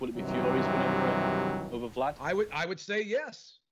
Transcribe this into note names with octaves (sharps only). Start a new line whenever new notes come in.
G2 C3 D#3 E3 F#3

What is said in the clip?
Would it be Fury's win over over Vlad? I would I would say yes.